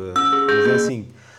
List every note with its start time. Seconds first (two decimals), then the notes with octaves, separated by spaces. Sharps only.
0.16 C#4 E6
0.33 G#4
0.49 G#4 G6
0.65 A#3 G6